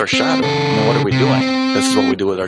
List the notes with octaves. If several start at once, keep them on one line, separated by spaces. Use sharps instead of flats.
C4
C#3 A4
C3
C4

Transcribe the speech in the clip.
our shadow. I mean, what are we doing? This is what we do with our